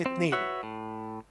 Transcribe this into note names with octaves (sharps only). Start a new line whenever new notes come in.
C4
F#4 B4 C#5 E5
A2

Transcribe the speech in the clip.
اثنين